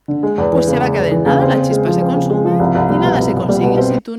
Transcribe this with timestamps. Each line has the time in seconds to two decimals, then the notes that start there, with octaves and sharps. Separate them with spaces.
0.08 D3
0.23 G#3
0.38 E2
0.53 E3
0.68 C#3
0.83 G#3
0.97 E2
1.11 E3
1.26 C#3
1.42 C4
1.55 C#3
1.71 G#3
1.86 F3
2.01 C4
2.16 C#3
2.30 G#3
2.45 F3
2.60 C2
2.75 C2
2.89 G3
3.04 B2
3.19 C2
3.33 C2
3.49 G3
3.64 B2
3.78 C4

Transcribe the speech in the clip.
pues se va a quedar en nada, la chispa se consume y nada se consigue si tú